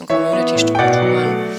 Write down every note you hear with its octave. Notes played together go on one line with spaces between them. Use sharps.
E3 C#5 E5
B3
A2
G5
B2 D5 F#5
F#3
A3